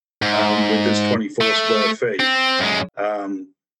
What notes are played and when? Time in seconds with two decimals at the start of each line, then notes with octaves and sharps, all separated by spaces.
0.22 G#2
1.41 A3
2.20 C4
2.59 F#2 G#3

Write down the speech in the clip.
um, with this 24 square feet. Um,